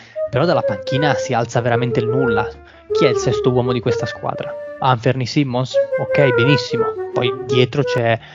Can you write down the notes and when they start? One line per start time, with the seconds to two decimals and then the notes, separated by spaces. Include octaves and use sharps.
0.15 D#5
0.33 D5
0.50 C#5
0.61 C#5
0.68 C5
0.85 C5
0.96 B4
1.08 C5
1.55 B4
1.72 A#4
1.90 A4
1.98 G#4
2.07 A4
2.16 A#4
2.89 G#4
2.94 A4
3.03 G#4
3.12 G4
3.21 F#4
3.29 G#4
3.41 G4
3.53 F#4
3.64 G4
3.87 A#4
3.99 D5
4.34 D5
5.73 C#5
5.91 C5
6.08 C5
6.21 B4
6.33 A#4
6.46 B4
6.70 A#4
6.78 A4
6.95 F#4
7.13 F#4
7.24 G4
7.36 F#4
7.48 G#4
7.82 B4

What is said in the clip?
però dalla panchina si alza veramente il nulla. Chi è il sesto uomo di questa squadra? Anferni Simmons? Ok, benissimo. Poi dietro c'è,